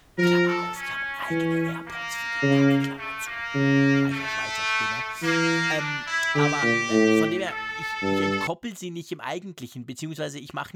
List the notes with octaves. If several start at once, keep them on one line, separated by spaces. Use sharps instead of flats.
F3 A#4
A4
C#4
E3
A#3
C#3
A3
A#3
C#3
A3
E3 A#3
D4
E4
D3 G4
A#2
A2
A4
G2